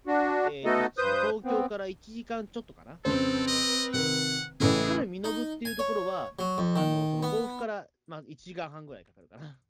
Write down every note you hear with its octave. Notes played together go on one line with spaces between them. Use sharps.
D4 F#4
A3 B3 D#4 F#4 A4 D#5
G2 B4 C5 D#6 G6
B3 C4
F2 C#3 C4 A4 B4 C5
D#5
C3 D#3 F#5
A1 A2 C#3 E3 G#4
D#4
G#5
C#5
F#3
F2
D#3
B3